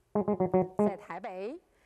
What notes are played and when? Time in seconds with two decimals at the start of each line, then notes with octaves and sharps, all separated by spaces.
0.15 G#3
0.28 G#3
0.40 F#3
0.54 F#3
0.79 G#3